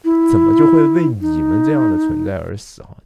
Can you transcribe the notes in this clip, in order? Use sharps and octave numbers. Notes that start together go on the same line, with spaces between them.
E4
D#4